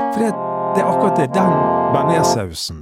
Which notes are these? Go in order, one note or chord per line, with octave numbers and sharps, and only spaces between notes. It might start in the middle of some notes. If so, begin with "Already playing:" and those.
Already playing: A#3 C#4
C3 F3 G#3
A#3
G#3 C4
A#3
F2 C3 F3 G#3 A#3
G#3
A#3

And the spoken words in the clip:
For det, det er akkurat det. Den bearnéssausen,